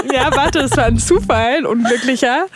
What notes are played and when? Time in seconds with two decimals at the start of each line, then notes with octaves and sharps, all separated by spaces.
0.17 C#2
0.31 B3
0.46 A#3
0.60 A#2
0.74 D2
0.88 G2
1.00 G2
1.15 G3
1.30 F2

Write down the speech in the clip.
Ja, warte, es war ein Zufall, ein unglücklicher.